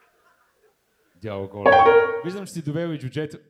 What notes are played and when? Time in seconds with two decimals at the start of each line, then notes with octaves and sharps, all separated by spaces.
1.66 C#5
1.72 G5
1.79 C#6
1.86 A#4